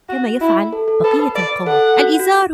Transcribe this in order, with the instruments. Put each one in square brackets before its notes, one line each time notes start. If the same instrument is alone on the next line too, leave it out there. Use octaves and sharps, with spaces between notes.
[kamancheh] F#4
E4
[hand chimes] A4
A4
[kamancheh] A4 [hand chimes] B4
[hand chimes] B4
[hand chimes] B4 [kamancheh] D5
[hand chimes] A4 [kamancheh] F#5
[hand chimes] F#4
F#4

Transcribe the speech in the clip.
كما يفعل بقية القوم. الإزار